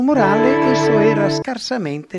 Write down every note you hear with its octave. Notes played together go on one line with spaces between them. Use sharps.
D3 E4 A4